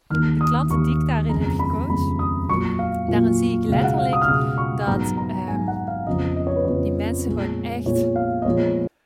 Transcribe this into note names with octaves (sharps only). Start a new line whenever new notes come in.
D#2 D#3 A#3 F6
D#6
D#2 D#3 A#3 C#6
F2 C#3 G#3 B3 A#5
B5
F2 C#3 G#3 B3 B5
D#6
A#2 F#3 A#3 C#6
F5
A#2 F#3 A#3
C#2 B2 G#3 F5
F#5
F5
D#6
F6
C#2 B2 G#3 D#6
C#6
G#2 F#3 B3 A#5
A#5
G#2 F#3 B3 G#5
F#5
F5
F2 C#3 F3 B3 D#5
D#5
C#5
B4
F2 C#3 F3 B3 C#5
A#2 G#3 B3
A#2 G#3 B3 C#5
F5
D#5
A#2 F3 G#3 B3 C#5